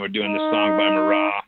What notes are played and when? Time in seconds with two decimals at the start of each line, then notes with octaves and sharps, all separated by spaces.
0.25 D#4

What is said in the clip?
we're doing this song by Marah